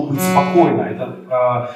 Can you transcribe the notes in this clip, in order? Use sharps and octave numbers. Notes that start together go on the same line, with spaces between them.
F#3